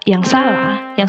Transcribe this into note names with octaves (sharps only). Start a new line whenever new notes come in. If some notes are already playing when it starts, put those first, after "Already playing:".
C4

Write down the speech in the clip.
yang salah, yang